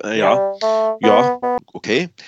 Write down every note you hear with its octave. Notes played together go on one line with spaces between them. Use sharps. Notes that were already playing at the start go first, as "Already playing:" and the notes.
G3
A3
B3
B3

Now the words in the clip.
Äh, ja. ja. ja, Okay,